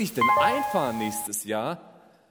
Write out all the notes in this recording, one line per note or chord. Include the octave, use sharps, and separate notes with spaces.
C6
G#5
D5
G#5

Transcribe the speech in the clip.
ich denn einfahren nächstes Jahr?